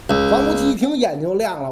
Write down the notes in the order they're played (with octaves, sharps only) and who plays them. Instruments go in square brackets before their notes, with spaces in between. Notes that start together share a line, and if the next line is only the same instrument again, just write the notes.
[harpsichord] C#2